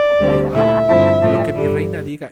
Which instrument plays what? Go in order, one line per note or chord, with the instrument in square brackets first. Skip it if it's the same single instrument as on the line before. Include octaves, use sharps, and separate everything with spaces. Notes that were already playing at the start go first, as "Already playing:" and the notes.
Already playing: [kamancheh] D5
[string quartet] D2 D3 G3 C4 G4
[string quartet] A#2 A3 E4 A4 [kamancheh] E5
[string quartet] G2 D3 F3 C4 E4
A2 F3 A3
G2 D3 G3